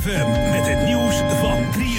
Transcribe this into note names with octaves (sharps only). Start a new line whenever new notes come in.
B2 D3 D5 G#5 G#6